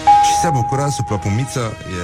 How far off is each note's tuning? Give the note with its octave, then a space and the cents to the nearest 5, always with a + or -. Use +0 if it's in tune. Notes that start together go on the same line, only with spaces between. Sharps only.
G#5 -20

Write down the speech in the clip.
și se bucură sub plăpumiță